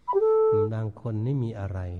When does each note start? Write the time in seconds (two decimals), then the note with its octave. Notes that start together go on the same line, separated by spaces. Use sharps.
0.08 B5
0.14 G4
0.20 A4